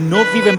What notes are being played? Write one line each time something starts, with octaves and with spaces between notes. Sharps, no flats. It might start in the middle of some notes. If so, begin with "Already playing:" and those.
B4